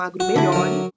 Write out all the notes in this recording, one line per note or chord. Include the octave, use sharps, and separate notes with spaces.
F#4
D3 E4
F#3 A#4